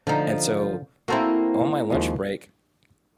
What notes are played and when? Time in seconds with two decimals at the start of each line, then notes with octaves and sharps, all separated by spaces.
0.07 D3 F3 D#4
1.08 A#3 C4 E4 F#4 A4 C5
1.90 D#2 F3 G#3